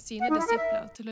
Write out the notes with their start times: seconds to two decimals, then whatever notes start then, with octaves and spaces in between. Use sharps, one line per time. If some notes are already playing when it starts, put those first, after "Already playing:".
0.19 F#5
0.29 D#4
0.38 E4
0.47 A#4
0.57 E5